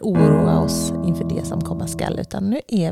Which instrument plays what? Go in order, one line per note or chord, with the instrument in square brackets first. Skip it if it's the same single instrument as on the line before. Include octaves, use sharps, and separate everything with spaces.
[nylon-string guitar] E2 G#3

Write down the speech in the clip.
oroa oss inför det som komma skall. Utan nu är